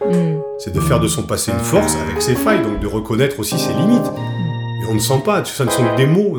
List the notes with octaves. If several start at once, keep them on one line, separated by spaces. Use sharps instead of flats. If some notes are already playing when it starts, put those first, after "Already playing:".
G#4 C#5
D2 E3 D6
A#2
D#2
G#4
C#4
E4
C3 D#3 G#3 C4 D4 G4
A#2 A#5
E4 G#4 B4 C5 D#5 G5